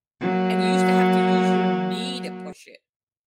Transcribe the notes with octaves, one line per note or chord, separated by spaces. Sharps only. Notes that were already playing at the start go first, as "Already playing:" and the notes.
F#3 A#3